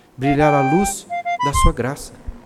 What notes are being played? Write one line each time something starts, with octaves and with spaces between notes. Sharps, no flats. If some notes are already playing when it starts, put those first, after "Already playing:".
F5
G5
F5
F5
B5
C6